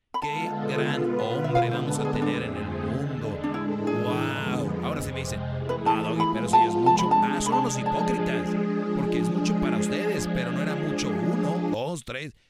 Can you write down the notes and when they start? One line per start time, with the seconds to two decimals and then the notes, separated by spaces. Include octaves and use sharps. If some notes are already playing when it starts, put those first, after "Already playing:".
0.14 B5
0.22 D3 G#3 B3 F4 A4 A5
0.89 B2 B3 F4 B4
1.44 E5
1.55 D3 G#3 B3 D4 A4 F5
1.71 C5
1.88 B4
2.05 G#4
2.21 F2 D3 A3 C4 D4 G#4
2.88 E2 D3 G#3 D4
3.44 D4
3.54 A2 E3 G#3 D4 E4 A4
3.87 G#4
4.20 F2 D3 F3 G#3 B3
4.87 F2 C3 G#3 C4
5.53 E3 A3 E4 G#4
5.69 B4
5.86 A5
6.19 F3 G#3 B3 F4 B5
6.53 A5
6.86 C3 G#3 D4 G#4 A5
6.98 B5
7.11 A5
7.46 B5
7.52 F3 G#3 D4 G#4 A5
7.86 A5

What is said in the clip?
Qué gran hombre vamos a tener en el mundo. ¡Wow! Ahora sí me dicen, no, Doggy, pero eso ya es mucho. Ah, son unos hipócritas. Porque es mucho para ustedes, pero no era mucho uno, dos, tres.